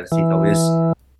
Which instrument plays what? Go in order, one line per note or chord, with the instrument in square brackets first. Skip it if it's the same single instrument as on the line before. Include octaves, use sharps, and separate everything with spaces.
[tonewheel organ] E3